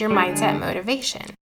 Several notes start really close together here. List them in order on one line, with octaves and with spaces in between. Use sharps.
G3 D4 G#3 G#4 D3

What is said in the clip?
your mindset motivation.